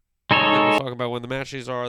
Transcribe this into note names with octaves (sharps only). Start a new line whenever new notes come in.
G#3 D#4 A4 C#5